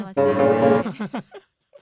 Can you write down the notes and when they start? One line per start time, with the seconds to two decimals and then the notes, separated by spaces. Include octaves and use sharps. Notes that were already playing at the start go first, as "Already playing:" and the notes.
0.17 G2 C#3
0.28 A2
0.39 A#2 C#3
0.50 A3
0.62 C#3 A#3